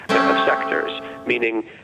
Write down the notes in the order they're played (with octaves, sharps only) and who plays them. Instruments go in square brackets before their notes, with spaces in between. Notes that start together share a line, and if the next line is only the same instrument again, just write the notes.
[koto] A3 C4 C#4 G4 A4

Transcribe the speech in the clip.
of sectors, meaning